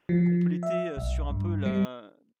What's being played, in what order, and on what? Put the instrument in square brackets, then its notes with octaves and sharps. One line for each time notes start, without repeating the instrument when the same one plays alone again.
[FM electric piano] F3
E5
B1
G2
G3